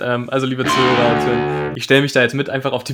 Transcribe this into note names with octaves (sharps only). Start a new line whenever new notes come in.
D2 C6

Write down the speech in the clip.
Ähm, also, liebe Zuhörer und Zuhörer, ich stelle mich da jetzt mit einfach auf die